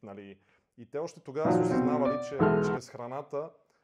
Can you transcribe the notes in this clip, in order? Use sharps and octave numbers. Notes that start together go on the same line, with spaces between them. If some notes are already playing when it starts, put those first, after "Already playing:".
A#2 D#3 F3 F#3
B2 C4
D5
B1 E3 G#3 A4 F6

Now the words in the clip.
Нали. И те още тогава са осъзнавали, че чрез храната